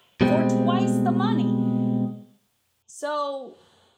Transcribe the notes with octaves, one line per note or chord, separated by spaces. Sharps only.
B2 G3 G#3 C4